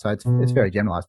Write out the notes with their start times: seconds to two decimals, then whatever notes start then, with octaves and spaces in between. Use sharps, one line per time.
0.25 B2